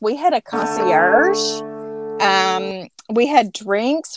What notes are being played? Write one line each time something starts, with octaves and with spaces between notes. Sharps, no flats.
D3 A3